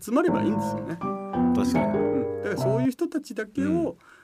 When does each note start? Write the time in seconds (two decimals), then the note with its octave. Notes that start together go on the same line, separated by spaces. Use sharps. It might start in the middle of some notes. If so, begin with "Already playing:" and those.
0.28 G#1 A2
1.01 G3 D6
1.33 F2 B3 G5
1.74 G#1 E5 G#5 C#7
1.94 G2 G3 G#4 A#4
2.58 C3 E5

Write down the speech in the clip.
集まればいいんですよね。確かに。うん、だからそういう人たちだけを、